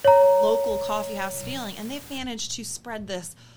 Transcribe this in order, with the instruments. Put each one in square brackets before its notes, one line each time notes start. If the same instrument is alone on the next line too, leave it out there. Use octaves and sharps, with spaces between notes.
[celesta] C#5 A#5